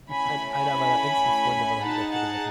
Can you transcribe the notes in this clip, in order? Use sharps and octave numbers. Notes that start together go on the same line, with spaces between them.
A3 C#4 E4 G#5 B5
G#5 B5
D#4 G#4 F#5 A5
F#5 A5